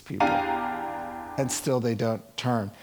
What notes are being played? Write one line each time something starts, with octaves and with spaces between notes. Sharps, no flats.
E2 D4 G4 F5 A#5 D#7